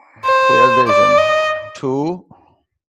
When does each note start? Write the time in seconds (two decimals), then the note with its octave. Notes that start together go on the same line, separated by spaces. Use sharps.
0.25 C5
0.87 D5
1.18 D#5